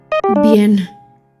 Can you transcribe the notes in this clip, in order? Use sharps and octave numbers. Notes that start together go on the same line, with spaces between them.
D#5
G4
D4